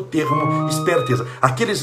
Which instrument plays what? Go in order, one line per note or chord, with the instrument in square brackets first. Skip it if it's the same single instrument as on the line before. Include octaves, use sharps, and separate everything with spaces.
[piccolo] C6
[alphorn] D#3 [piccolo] C#6
[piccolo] D#6
D#6